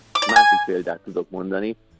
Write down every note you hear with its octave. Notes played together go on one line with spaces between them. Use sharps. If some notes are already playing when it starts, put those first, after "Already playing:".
D6
D5
A#5
G#5